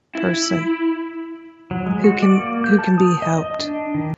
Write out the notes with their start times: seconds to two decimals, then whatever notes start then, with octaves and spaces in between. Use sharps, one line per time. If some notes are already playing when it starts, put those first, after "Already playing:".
0.15 E4
1.71 F#3
1.86 G#3
2.04 F#4
2.23 D5
2.39 A#3
2.64 G6
2.79 A5
2.98 D#6
3.22 D#5
3.38 D#5
3.59 D4
3.95 D#3